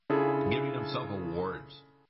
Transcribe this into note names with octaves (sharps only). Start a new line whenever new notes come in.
C#3 D4 E4 F4 G#4 A4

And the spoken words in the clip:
giving himself awards.